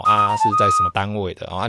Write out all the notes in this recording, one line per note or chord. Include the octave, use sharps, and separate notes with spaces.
D#6
D#6
A#5
A5
D#6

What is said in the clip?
啊，是在什么单位的啊？